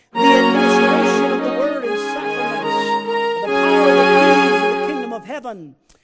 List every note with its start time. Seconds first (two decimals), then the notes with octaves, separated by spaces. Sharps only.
0.17 F#3 A#3 C#4 A#4 A#5
0.58 G#4 G#5
0.99 G#4 G#5
1.41 D#4 D#5
1.83 D#3 G#3 C#4 G#4 G#5
2.24 G#4 G#5
2.65 A#4 A#5
3.07 A#4 A#5
3.48 F#3 C#4 G#4 G#5